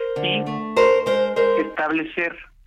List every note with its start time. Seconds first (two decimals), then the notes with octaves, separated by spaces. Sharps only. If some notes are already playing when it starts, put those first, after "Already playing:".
Already playing: A#4 C5
0.16 D3
0.47 A3
0.76 G#2 A#4 C5
1.06 G#3 A#4 C5
1.36 G#3 A#4 C5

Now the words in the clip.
y establecer